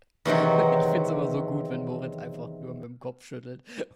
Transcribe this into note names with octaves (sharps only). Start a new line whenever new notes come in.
E2 C3 D#3 F#3